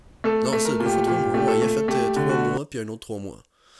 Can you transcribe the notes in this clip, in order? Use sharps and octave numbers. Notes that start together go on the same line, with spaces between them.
A3 A4
A4
A3
A#4
A#2
G4
A#2 G4
A3 G4
A4
A3
A3 G4
D3
F#4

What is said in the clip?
Non, ça, deux fois 3 mois. Ouais, il a fait 3 mois, puis un autre 3 mois.